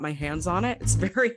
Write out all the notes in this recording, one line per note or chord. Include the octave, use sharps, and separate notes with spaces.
E2
D1 B1
A2 D#3
C4
G#1 D2
C4 C#4